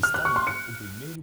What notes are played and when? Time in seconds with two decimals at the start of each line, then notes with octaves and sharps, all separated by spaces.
0.03 F6
0.14 F#6
0.25 C#6
0.36 C6
0.47 C#7